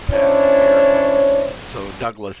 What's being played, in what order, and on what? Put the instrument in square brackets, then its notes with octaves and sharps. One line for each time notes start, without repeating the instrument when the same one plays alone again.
[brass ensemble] C#4 D4 E4 C5 C#5